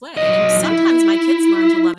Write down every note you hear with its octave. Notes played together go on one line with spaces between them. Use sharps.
F#3 D#5
E4